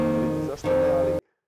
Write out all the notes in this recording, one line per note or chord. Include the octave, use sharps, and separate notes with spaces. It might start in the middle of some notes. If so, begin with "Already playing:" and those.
Already playing: F2 D#3 A#3
F2 D#3